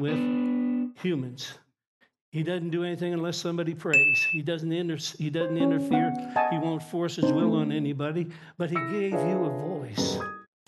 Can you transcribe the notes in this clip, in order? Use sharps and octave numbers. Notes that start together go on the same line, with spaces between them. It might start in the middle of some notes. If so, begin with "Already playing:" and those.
B3 D4
E7
C5
C#4
B3 F#5
D#5 F#5 G#5 A5
C4 D4 D#4 C5
A3
E4 E6 A#6 C#7
D4 F4 G#4 B4 C#5 E5
D#1 F#2 B3
D#6 G#6